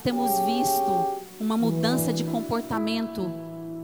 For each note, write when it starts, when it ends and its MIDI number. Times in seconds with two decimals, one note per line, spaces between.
0.12 1.22 61
0.12 1.22 67
0.12 1.22 68
0.12 1.22 79
1.60 2.36 52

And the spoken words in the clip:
temos visto uma mudança de comportamento,